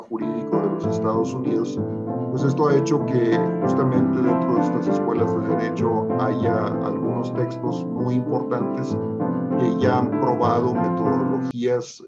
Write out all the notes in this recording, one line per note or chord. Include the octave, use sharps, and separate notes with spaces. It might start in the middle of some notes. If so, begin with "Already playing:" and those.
D3 A3 E4
E3 G3 D4 F4
A2 F3 A3 E4
C3 G3 B3 F4
D3 G3 B3
A2 E3 B3
B2 A3 C4 F4
D3 F3 B3 D4 F4
E3 A3 E4
B2 A3 E4
D3 F3 A3 E4
C3 E3 G3 C4 F4
C3 E3 G3 D4
F3 C4 E4
D3 F3 B3 D4 F4
D3 G3 D4 F4
A2 F3 A3 C4
E3 B3 F4
A2 E3 A3
B2 A3 C4 F4
A2 F3 B3 F4
E3 A3 C4
B2 G3 C4 F4
B2 B3 E4
D3 F3 C4
B2 G3 B3
D3 A3 C4
D3 G3 C4 E4
A2 E3 A3
C3 F3 B3 D4 F4
D3 F3 A3 C4
A2 G3 D4
D3 A3 E4
A2 E3 B3
F3 C4 F4
C3 F3 B3 F4